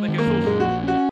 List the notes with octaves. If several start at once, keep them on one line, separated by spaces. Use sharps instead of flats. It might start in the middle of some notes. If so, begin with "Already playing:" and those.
Already playing: G#3
D#3
A#3
F#2
A#2 G#3
A#1 F#4
C#4 F#4